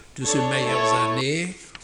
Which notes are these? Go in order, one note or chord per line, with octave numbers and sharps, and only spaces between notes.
D4 A4 C#5
A3 E4 A4 C#5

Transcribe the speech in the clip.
de ses meilleures années,